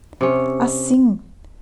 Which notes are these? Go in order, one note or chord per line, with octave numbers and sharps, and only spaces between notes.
C3 C#4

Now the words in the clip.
Assim,